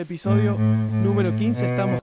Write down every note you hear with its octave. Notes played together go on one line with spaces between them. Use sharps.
A2
A2
A2
B2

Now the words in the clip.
episodio número 15 estamos